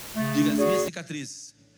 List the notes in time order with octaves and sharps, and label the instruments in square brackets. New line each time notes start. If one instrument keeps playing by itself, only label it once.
[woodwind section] C#3 A3
[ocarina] D4
[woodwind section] F#4 G#4 [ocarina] D5